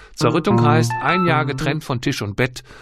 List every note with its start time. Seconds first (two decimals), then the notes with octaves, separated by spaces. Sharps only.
0.21 D#3
0.50 A#2
0.90 A5
1.09 E6
1.28 C3
1.61 D#3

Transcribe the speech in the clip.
Zerrüttung heißt ein Jahr getrennt von Tisch und Bett